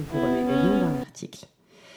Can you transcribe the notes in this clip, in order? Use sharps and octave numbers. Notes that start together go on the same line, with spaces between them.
B3 E4
C#4